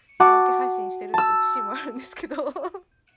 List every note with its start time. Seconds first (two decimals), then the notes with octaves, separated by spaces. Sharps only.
0.20 F#4 F#5 A5 D6
1.14 A5 E6